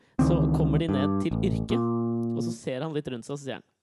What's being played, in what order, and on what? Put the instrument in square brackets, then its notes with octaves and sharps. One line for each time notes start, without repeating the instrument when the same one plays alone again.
[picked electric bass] C#2 D#3 E3 C4
G2
A1
A#2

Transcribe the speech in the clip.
Så kommer de ned til yrket, og så ser han litt rundt seg, og så sier han